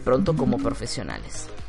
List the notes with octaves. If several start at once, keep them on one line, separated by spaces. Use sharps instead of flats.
G3
D#3
B3
G#3
C#4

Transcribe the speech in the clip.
pronto como profesionales.